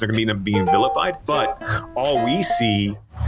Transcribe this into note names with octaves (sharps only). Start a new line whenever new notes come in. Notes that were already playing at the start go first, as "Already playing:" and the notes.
A#4 A5
A#4 G5 G#5
G#4 C#5 D#5 G5
E4
E4 D#5 F5
F5